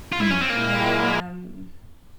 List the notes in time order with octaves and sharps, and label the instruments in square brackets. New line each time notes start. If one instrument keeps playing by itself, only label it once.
[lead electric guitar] F4
E4
C#4
C4
[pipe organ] A#2 G#3 E4 [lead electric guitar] A#3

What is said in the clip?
mm. Eh,